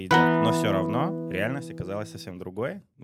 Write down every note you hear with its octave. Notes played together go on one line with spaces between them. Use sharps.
E3 B3 B4 F#5 A#5